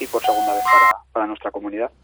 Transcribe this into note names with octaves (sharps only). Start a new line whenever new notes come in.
F#5
C6 D6 E6 A#6 C7